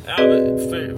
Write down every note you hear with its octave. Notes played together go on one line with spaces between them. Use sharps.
C4 F#4 G#4 B4 D5 D#5